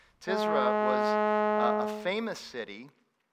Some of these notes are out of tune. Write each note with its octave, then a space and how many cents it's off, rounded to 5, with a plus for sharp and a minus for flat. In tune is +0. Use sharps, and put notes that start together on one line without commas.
G#3 +35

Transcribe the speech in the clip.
Tirzah was uh, a famous city